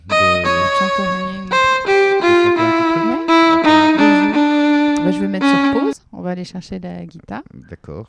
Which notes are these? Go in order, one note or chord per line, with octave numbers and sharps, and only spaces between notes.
D#5
C#5
C5
G4
F4
E4
E4
D#4
D4
D4
C#4